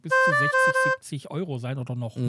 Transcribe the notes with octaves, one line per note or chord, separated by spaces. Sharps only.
C5
D5
C5
C5